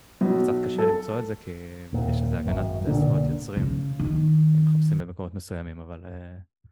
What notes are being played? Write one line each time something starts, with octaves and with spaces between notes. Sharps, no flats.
B1
A4
D#1 A#2
G#1 F#2
B1 A#2 D3
C#3
D#3